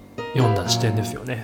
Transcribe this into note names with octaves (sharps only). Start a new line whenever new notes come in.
A#4 D#5
B3 E4 G4 B4 E5 F5
F#2 A#2 F#3 A#3